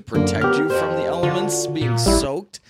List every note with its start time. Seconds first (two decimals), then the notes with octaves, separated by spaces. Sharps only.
0.14 F#2 D3 A#3
0.41 B3 C#4 G4 A#4 F6
0.70 F2 G#2 C5
1.23 D3 F4 F#4
1.81 A#2
2.06 A1 G3 E4